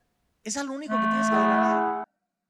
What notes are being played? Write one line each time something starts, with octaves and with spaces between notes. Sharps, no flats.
A3
E4 G#4 F#5